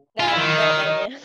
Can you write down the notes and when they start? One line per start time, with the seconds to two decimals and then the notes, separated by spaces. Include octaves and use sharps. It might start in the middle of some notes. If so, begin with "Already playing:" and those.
0.20 F4
0.28 E4
0.37 D#3